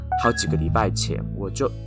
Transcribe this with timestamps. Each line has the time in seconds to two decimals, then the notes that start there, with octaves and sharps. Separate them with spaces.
0.12 F#5
0.24 G#6
0.47 D#2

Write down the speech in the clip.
好几个礼拜前，我就